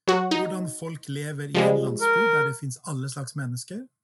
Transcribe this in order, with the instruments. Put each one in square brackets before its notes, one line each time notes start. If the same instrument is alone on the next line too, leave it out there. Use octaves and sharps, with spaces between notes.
[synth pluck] F#3 F#4
D#4
F3 G3 G#3
[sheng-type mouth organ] A#4